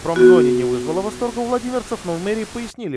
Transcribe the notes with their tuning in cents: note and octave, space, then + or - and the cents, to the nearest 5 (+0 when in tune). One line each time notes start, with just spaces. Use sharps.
B3 +0 F#4 +0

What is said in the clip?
промзоне не вызвала восторга у владимирцев, но в мэрии пояснили,